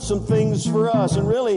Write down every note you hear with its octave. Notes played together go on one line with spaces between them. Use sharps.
A1
G2 B2 D3 E3
E3 A#3
C#3 E3 B3
E2 C3 D#3 F3